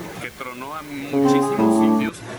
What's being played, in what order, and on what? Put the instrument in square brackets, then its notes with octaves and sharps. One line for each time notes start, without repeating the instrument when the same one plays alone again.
[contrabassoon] C#3
[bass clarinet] C4
G#4
[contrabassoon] A2 [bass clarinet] G3
[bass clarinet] D4